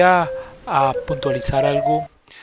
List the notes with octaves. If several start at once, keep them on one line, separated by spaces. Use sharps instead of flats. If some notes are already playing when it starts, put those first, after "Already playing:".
C5
C#5
B4
C5
C#5
E5
D#5
E5
F5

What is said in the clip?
a, puntualizar algo